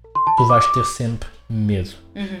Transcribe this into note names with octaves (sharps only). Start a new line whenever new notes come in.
C6
A5
B5
D6